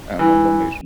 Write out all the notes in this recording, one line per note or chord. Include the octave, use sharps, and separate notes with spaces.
E3